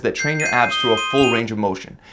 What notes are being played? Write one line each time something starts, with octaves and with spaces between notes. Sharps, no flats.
G6 C7
D#7
G6 C7
D#6 G7
C6 D#7
F7
C6 D#7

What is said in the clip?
that train your abs through a full range of motion.